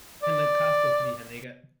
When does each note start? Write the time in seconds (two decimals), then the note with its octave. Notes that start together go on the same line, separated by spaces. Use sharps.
0.23 D5